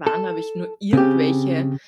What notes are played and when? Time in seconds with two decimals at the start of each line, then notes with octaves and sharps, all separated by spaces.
0.07 A4
0.93 C#3 C4 G4